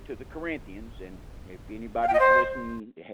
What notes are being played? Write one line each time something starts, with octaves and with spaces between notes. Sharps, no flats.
F5
G5
D#5
C5